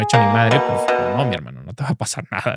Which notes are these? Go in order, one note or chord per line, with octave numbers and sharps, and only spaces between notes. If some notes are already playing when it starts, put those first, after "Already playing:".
Already playing: G#4
A#3
B2
B2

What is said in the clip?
he hecho ni madre, pues, pues no, mi hermano, no te va a pasar nada,